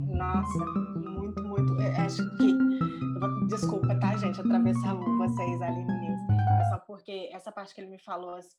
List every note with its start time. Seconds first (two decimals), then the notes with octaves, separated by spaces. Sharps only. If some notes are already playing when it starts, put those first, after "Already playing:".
Already playing: C#3
0.14 E2
0.34 G3
0.43 C6
0.51 C#6
0.55 E3 D6
0.67 D#6
0.76 G3 E6
0.96 E3
1.06 D#6
1.17 E2
1.37 G3 D#6
1.57 C3 D6
1.78 C3 D#6
1.98 E3 E6
2.19 G3 F6
2.40 C4 F6
2.60 C4 F6
2.81 E3 E6
3.01 C3 D#6
3.22 C3 D6
3.42 G3
3.52 D#6
3.63 E3
3.83 B2 E6
4.04 G3
4.14 E6
4.24 G3 D#6
4.33 E6
4.45 A#3 D#6
4.65 B2
4.76 C#6
4.86 G3
5.02 B5
5.06 A#3 C6
5.27 B2
5.37 B5
5.47 B2
5.68 B2 A5
5.89 G3 G#5
6.09 G3
6.29 G#2 F#5
6.39 G5
6.47 G#2 F#5
6.60 F5